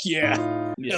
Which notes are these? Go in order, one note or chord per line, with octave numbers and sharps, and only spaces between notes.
A2 D#4
F4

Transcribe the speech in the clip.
yeah, Yeah.